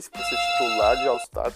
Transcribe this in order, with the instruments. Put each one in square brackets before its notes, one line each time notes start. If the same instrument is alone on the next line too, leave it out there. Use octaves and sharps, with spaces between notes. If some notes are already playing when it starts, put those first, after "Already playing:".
[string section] F5 E6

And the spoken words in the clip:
se para ser titular de All-Star